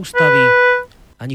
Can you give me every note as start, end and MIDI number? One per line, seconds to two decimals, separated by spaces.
0.15 0.79 71